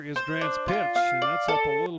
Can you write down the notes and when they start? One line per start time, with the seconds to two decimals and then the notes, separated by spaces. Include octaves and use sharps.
0.16 C5
0.41 D4
0.68 F4
0.96 F5
1.22 D5
1.48 A4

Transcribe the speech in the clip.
is Grant's pitch, and that's up a little